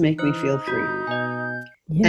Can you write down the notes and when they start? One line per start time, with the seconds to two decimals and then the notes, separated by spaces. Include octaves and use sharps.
0.19 E3 D#4 C5 F#6
0.67 G1 F#4 G6 B6
1.07 B2 D#5 G#5